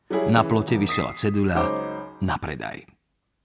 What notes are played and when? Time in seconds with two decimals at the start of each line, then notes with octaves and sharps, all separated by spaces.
0.10 F#3 G3 E4 G#4
0.34 C#3 E3
0.67 E1
0.89 D#6 B6 C7
1.54 C#2 F#3 D#4 C5 D6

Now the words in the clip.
Na plote vysela ceduľa na predaj.